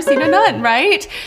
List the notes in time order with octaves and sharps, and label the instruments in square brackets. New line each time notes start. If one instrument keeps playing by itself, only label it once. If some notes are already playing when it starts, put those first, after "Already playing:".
[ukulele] C#5
C5
C#5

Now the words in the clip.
seen a nun, right?